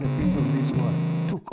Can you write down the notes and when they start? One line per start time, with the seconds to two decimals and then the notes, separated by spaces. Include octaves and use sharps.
0.04 C#3 B3
0.19 D#1 D2 F3 F#3
0.38 D3 D#3 B3 C#4
0.74 C#3 E3 F#3 C#4